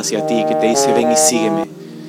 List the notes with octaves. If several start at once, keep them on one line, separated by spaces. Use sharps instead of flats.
D#3
C#3
D#3
E3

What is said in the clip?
hacia ti que te dice, ven y sígueme.